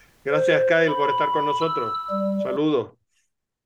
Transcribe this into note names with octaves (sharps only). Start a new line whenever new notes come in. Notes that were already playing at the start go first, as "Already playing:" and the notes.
C5
B5
E6
G3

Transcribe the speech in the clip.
Gracias, Kyle, por estar con nosotros. Saludos.